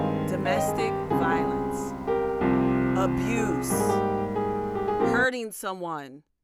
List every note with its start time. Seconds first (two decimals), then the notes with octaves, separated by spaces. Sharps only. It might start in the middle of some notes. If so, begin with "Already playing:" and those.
Already playing: G2 D#3 G#3 C4 F5 G#5
0.45 C#5 F5
0.56 D#5 G5
0.68 G#4
0.78 G4
1.10 C#2 C#3 G3 C4 G#4
1.21 G4
1.32 G#4
2.07 G4 A#4
2.41 C2 C3 F3 C4
3.37 G#4
3.70 G#2 G3 A#3 G4
3.80 G#4
3.89 G4
4.36 G#4
4.75 G4
4.88 G#4
5.00 A#2 F3 C4 G4 A#4
5.10 A#4